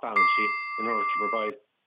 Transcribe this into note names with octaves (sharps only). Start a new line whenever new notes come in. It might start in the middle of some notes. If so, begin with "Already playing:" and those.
D6 C7